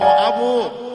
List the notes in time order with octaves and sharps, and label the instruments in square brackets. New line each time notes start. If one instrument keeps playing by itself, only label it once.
[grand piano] D5 D#5 F5 F#5 G#5 A5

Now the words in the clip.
أبو